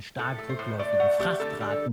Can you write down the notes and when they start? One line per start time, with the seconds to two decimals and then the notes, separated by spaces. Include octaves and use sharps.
0.19 A2 A4
0.38 A3
0.49 C5
0.59 A2
0.79 A3 D5
1.00 A3 F#5
1.19 A3 G4
1.40 D3 A4
1.60 G3
1.71 A4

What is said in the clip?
stark rückläufigen Frachtraten